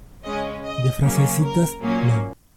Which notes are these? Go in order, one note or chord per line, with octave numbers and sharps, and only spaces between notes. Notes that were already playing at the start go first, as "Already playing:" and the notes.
C#3 G#3 C#4 D#5
D#5
C#3 F#3 A#3 C#4
A#4
A#2 F#3 A#3 C#4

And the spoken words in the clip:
de frasecitas. No,